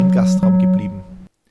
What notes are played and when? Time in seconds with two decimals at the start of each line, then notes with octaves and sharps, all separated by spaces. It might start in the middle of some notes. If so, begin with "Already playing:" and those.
Already playing: F#3
0.43 F#3